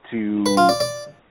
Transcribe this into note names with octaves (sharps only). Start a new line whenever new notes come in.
B4
F4
D5
D5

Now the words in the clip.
to